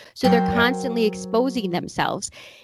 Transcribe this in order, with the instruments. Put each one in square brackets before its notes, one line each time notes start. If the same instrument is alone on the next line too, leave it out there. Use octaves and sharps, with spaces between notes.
[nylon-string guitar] F#3 A#4 C5 G5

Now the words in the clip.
So they're constantly exposing themselves